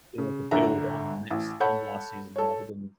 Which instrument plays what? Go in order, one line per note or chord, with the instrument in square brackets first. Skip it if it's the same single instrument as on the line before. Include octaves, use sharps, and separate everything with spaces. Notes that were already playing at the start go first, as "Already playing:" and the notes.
[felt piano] C#3
G1 D2 D3 E5 A#5
A1
A4 C#5 F#5 B5 G6
A4 C#5